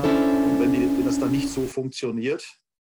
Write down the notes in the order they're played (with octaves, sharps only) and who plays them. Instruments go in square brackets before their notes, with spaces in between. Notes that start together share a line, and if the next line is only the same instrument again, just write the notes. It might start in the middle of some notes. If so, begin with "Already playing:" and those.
[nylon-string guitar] C#4 D4 E4 A4 C5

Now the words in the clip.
haben. Und wenn, die, wenn das dann nicht so funktioniert